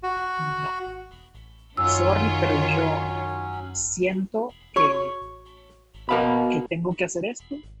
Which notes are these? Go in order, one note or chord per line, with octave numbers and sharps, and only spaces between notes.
F#4
F#2 D#3 F#3 C#4 F4 C#5 E6
F#4 C#5 C#6
B2 A#4 F5 B5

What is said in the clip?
no, sorry, pero yo siento que, que tengo que hacer esto